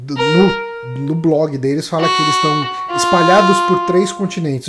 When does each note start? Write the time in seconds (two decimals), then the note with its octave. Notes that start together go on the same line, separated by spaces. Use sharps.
0.18 A#4
2.00 F#4
2.91 F4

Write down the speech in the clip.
No, no blog deles fala que eles estão espalhados por três continentes.